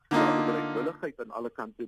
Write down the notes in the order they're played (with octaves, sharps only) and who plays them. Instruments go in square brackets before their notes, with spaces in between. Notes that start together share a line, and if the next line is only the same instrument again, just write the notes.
[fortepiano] D3 A#3 D#4 F4